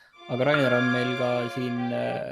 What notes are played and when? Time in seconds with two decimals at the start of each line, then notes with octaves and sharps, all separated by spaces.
0.19 F4 D6
0.54 C#5 F6
1.78 G4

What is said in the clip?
aga Rainer on meil ka siin